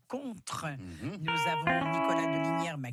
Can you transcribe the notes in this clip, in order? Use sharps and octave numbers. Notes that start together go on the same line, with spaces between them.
A#4
C4 F4
C#4 E4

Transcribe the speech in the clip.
Contre. Nous avons Nicolas Delinière bah,